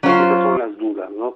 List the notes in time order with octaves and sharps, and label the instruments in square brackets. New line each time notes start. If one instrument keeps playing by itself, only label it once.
[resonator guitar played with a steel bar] F#3 C#4 F4 C5